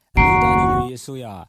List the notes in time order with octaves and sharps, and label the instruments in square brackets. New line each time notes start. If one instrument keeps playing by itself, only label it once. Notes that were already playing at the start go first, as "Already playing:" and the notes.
[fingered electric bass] F#1 D#2 [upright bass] A#3 C#4 [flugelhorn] F#4 [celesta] A#5 C7 D7